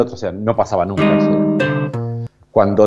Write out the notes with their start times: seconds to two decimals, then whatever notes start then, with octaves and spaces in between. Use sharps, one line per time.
0.97 D#3 G3 G#3 D#4
1.59 C2 D3 C5
1.93 A#2